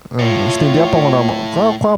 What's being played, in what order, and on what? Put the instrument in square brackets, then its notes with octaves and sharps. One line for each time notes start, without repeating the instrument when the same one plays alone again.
[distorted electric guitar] A2 [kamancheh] F4 C#5